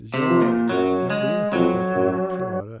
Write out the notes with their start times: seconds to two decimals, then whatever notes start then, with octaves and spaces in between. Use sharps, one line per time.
0.14 C3
0.28 F3
0.42 A#2
0.69 F#2 F#3
1.10 G#3
1.52 F2 F#3
1.94 F#2